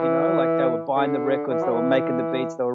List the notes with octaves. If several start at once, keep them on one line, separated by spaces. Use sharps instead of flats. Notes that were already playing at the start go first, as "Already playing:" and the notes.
Already playing: E3
D3
E3
F#3
E3